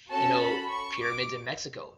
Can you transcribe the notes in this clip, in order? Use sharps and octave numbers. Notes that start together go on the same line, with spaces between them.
C#4 F#4 A4 A5
B5
C#6
D6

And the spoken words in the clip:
you know pyramids in Mexico.